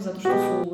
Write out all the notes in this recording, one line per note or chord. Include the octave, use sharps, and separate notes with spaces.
F#4
B2 G#3 B3 G4